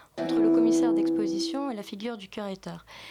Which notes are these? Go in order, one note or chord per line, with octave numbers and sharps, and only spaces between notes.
E2 E3 C4